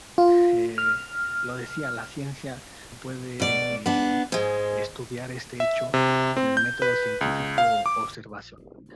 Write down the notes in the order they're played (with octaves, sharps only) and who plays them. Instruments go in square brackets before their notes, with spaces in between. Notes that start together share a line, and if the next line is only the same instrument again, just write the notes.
[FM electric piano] F4
F6
[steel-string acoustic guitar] B2 D5
B3 D4
G#2 G#3
[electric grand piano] E5
C3
C4
G6
B4
C#2
F5
D6